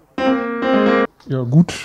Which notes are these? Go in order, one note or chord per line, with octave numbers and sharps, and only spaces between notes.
C4
A#3
C4
G#3
A#3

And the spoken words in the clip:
Ja, gut.